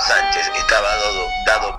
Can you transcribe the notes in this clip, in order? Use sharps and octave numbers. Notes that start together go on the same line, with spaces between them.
G4
D#5
F#5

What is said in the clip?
Sánchez estaba dado, dado